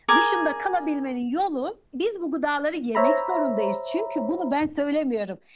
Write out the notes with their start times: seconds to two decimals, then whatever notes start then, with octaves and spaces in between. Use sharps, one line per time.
0.08 G#4 A#4 G#5 D6
2.95 C5 C#5 E5 A#5 B5